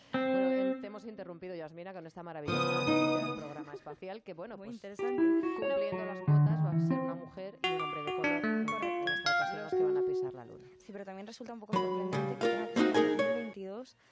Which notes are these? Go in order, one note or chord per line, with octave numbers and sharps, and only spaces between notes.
C4
C#3 F3 B3 D#6
D#4
G4
E4
F#4
C#5
F#3
D3
D#3
E3
C4
F#4
D6
F#4
D4
A3
C#6
F4
G#6
F5
G5
F#4
F#3 B5
C#3 G3
F4 A#4 F5
A#3 C4 C#4 D#4 F#4
D#4 G#4 A#4 G#5
C#5